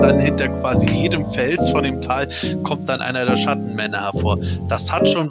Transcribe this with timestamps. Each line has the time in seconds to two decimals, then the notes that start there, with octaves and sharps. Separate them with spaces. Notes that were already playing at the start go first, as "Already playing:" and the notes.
Already playing: E2 C#3 F#3 A3 C#4 D5 E5
0.73 A1 G2 E3
1.58 E2 C#3 E3 G#3 C4 D#5 F5
2.43 G2 D#3 F#3
3.28 G#2 F3 G#3 C#4 F5 G5
4.13 F#1 F2 C#3
4.98 D3 G3 C#5 D#5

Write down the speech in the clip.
dann hinter quasi jedem Fels von dem Tal kommt dann einer der Schattenmänner hervor. Das hat schon